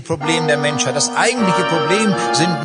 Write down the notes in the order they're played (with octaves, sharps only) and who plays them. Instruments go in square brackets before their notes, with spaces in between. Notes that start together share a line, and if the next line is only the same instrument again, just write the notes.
[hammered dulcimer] A#3 D4 F5 [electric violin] B3 [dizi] G5
[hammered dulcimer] F#2 A#2 [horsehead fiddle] A#4 D5 [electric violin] E6 G6
[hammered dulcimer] A2 [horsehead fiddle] F4 [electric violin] D5 F5 [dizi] G#5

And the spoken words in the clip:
Problem der Menschheit, das eigentliche Problem sind